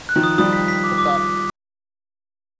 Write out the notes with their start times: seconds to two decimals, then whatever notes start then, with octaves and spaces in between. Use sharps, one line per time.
0.09 F#6
0.16 D#3 F3
0.23 D#6
0.38 F3 G3 D#6
0.53 B6
0.68 B6
0.84 D6
0.98 D6